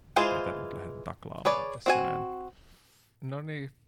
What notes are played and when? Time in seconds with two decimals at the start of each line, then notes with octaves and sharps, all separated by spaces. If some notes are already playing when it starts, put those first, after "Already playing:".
0.16 E3 G#3 F4 G#4 C5
1.45 G#4 B4 C#5 D5
1.86 C4 F#4 G#5